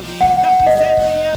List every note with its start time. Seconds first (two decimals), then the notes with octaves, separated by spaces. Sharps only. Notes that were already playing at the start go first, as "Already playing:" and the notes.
0.21 F#5
0.66 D#5